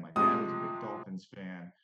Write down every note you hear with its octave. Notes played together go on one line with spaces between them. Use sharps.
C3 F3 G#3 D#6